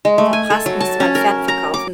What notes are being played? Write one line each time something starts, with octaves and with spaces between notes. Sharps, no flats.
G#3
A3
G#5
A4
F#3
A5
C#4
A#4
A#5
D6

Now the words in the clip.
verprasst, musste mein Pferd verkaufen.